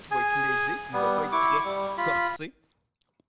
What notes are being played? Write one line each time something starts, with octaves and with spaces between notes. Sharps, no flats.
G#4 G#5
G3 B3
E4 C#6 D6
G3
F4 B5